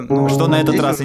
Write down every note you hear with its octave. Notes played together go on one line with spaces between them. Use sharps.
C#3
C#3
D#4
B3